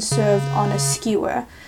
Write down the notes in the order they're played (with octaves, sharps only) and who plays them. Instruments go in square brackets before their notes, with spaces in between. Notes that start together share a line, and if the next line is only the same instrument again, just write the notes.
[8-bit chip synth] C#3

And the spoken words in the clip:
served on a skewer.